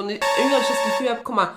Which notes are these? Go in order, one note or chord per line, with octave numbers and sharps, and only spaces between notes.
C#5 A5 A#5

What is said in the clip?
Und irgendwie habe ich das Gefühl, guck mal,